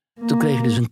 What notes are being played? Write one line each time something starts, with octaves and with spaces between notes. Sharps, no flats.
A#3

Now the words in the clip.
Toen kreeg hij dus een